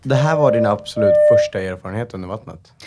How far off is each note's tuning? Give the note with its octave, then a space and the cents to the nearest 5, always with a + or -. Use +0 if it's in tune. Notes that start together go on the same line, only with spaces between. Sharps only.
D5 +20
D5 +35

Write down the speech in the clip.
Det här var din absolut första erfarenhet under vattnet?